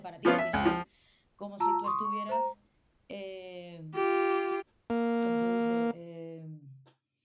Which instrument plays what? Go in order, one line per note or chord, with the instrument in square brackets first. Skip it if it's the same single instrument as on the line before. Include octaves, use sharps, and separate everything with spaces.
[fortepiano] F3 B3 C#4 F4
E5
C#2
F3
[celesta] F4 A5 A#5 E6
C6 C#6 D#6
C#6
C5 A#5
[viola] F4 G4
[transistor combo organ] A#3